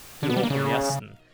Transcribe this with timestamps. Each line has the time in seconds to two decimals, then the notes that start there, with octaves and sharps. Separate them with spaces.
0.23 D3
0.30 B3
0.36 G3
0.43 A#3
0.50 C#3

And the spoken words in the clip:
du Håkon og gjesten,